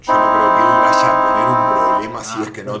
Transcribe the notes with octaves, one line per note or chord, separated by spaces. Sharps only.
C4 D#4 E4